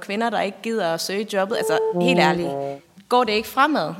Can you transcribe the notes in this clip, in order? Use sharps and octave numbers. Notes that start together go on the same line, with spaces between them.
A4
F3
C#3